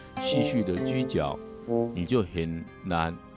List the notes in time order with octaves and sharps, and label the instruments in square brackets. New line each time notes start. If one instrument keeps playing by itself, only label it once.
[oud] C4
[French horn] D3
[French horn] C3 [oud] A3
[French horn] A#2